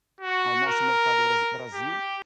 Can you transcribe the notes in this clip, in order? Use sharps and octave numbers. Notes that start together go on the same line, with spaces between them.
F#4
A#4
G4